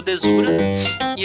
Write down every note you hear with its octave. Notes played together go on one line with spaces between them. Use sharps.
G#2
E2
G2
F5
C4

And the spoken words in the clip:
Desura. E